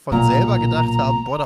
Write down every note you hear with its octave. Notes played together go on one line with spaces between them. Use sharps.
B1 A#2 A#5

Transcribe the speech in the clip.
von selber gedacht haben, boah, da